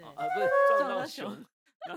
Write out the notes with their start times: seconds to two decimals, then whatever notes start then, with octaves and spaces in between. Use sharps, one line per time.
0.18 F5
0.29 F#5
0.39 C5
0.50 C#5